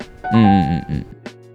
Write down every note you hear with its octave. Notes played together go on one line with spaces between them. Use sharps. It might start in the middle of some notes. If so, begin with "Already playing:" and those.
F#5
C6
G5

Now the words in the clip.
うんうんうんうん。